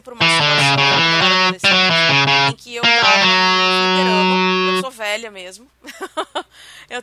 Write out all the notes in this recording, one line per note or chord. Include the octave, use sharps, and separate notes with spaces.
E3
D3
C#3
C#3
F#3
E3
F#3
G3
F#3
E3
C#3
C#3
A#3
G3
F#3